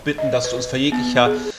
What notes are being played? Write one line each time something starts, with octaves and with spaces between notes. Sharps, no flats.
D#5
B4
B3
G#4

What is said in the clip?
bitten, dass du uns vor jeglicher